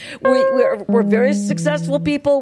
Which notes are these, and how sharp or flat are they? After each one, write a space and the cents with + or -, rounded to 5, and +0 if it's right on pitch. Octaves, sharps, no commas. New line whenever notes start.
C5 +35
G#3 -45
E3 +15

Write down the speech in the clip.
We we're, we're very successful people.